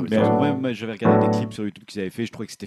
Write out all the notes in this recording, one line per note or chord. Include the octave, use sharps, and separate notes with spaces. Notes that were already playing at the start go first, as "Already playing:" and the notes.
A2 F#3 B3 D4 A4
A2 F#3 B3 D4 A4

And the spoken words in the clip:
Blizzard. Moi, moi, j'avais regardé des clips sur YouTube qu'ils avaient fait, je trouvais que c'était